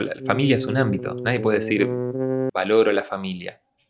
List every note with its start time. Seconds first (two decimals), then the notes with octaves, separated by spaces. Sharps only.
0.20 C3
0.98 B2
1.36 A2
1.74 B2
2.13 C3